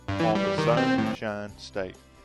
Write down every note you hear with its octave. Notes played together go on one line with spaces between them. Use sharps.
G2
E3
G3
D#3
C4
A2